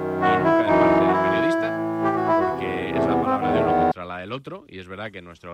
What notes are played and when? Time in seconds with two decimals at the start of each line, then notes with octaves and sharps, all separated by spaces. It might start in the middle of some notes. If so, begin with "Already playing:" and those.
Already playing: F#2 D#3
0.21 F#4
0.44 E4
0.66 F#2 E3 D#4
1.08 F#4
1.13 E4
1.58 A2 E3
2.03 G4
2.16 F#4
2.27 E4
2.40 F#4
2.49 E2 C3 E3
2.94 A3
3.10 B3
3.25 C4
3.40 E2 D#3 B3
3.53 A3
3.65 B3